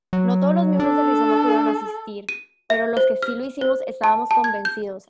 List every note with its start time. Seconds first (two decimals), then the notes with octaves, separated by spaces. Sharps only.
0.13 F#3
0.80 D4 A4
2.29 D#7
2.70 E5
2.97 C5
3.22 F6
3.61 C5
4.04 A5
4.31 A5
4.44 G#6
4.65 G6